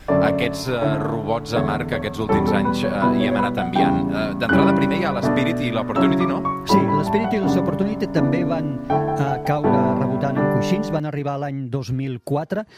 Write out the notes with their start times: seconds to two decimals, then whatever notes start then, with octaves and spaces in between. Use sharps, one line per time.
0.08 F#2 D3 A3 C#4 D5
0.82 D3 A3 C#4 E4
1.55 E2 D3 A3 C#5
1.92 C#5
2.29 E2 B2 G3 C#4 A4
2.47 A4
2.65 B4
2.83 C#5
3.02 B2 G3 B3 E4 B4
3.20 C#5
3.31 C#5
3.39 B4
3.57 F#5
3.75 E2 C#3 E3 G3 G5
4.49 F#2 C#3 E3 G3 C#4 F#6
5.23 B2 A3 D4
5.96 C#3 F#3 C#4 E4 E6
6.20 D6
6.45 C#6
6.69 A2 G3 C#4 E4 B5
6.88 B5
7.06 A5
7.24 F#5
7.43 F#2 C#3 G3 D4 F#5
8.16 C#3 E3 B3 D4
8.90 D3 A3 E4 G5
9.08 G5
9.27 F#5
9.45 G5
9.64 A2 G3 B3 A5
10.37 D3 G3 D4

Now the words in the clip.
aquests uh, robots a mar que aquests últims anys uh, hi hem anat enviant. Uh, D'entrada, primer hi ha l'Spirit i l'Opportunity, no? Sí, l'Spirit i l'Opportunity també van uh, caure rebotant en coixins, van arribar l'any 2004.